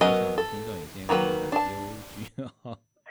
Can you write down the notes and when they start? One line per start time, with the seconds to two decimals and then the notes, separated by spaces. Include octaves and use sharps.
0.01 F#3 B3 C#4 A#4 D#5
0.38 A4
1.09 D#3 F#3 A#3 B4
1.52 D4 A5